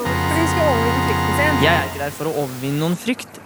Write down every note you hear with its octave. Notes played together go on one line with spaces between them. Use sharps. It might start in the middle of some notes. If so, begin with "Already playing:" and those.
F2 C#3 B3 A#4 A#5 C6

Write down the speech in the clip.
Fordi hun skulle overvinne frykten sin. Jeg er ikke der for å overvinne noen frykt.